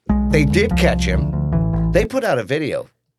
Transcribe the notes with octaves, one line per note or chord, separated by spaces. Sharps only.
B1 G#3
D3
E2
C2 F3
C2
D2
D2
A1 E3
A1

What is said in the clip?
they did catch him. They put out a video